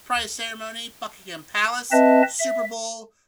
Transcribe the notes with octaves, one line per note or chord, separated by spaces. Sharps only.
C4 B4 D#5 E5 A5
E5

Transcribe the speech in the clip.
Prize ceremony, Buckingham Palace, Super Bowl,